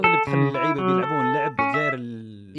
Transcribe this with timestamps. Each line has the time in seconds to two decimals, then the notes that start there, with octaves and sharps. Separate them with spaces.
0.04 A4
0.27 C#3
0.54 E4
0.78 F#3
1.03 A4
1.59 C#4
1.74 E5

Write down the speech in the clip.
هذا اللي بتخلي اللعيبة بيلعبون لعب غير ال...